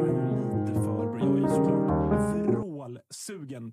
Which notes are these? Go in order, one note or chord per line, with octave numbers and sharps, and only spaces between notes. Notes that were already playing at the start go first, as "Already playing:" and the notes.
Already playing: D#3 F3
C3
G#3
G#2
G#2
A#3
C#3 G3
D#4
D#3
C#3
G3
D#2
G#3
G#3
A#2